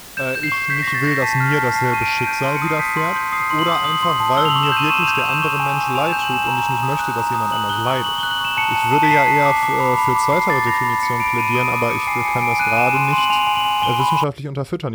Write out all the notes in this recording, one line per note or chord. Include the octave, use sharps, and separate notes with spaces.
G6 E7
G6
C7
C#6
G6 B6
A#6
C#6
A6
G6 A#6
A5 B6
F6
B6
A5
A5 C7
C#6 D#7
D7
A5
G6
C6
C#7
D#6
C7
G6 B6
C6
G6
D#6 C7
C6
F#7
D#6
D#6 F#7
C6
A5
E6 G7
F7
F#7
C#6
E7
G6 D#7
C#6 E7
F7
G6
F7
G6 E7
C#6
G#5
C#6
G#5 F7
E7
G6
F#7
G#5 E7
A#5
A#5
D#6
F#6
A#5
D#6
F#6 F#7
F#6 G7
C#6 F#7
C#6 F#7
G7
F#6
F#7
C#6 E7
A5 C#7
A5
A5
B6
A5 C7
A5
D6
D6
B5
B5
D6
D6 C7
D6 A6
B5 A#6
B5
B5 C#7
B5 D7
B5 D#7
D#6 D7
D6
D6 C#7
G#5 C7
G#5 C#7
G#5 D7
F#6 D#7
G#5 E7
C6
C6
F#7
G#5 F7
G#5
F#7
G#5
G#5 G7
B5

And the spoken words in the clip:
äh, ich nicht will, dass mir dasselbe Schicksal widerfährt oder einfach, weil mir wirklich der andere Mensch leid tut und ich nicht möchte, dass jemand anders leidet. Ich würde ja eher äh, für zweitere Definition plädieren, aber ich kann das gerade nicht äh, wissenschaftlich unterfüttern.